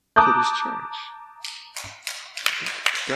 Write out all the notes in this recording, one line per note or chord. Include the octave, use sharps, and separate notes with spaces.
A5 A#5 D6 D#6 F#6 G6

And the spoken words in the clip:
to this church.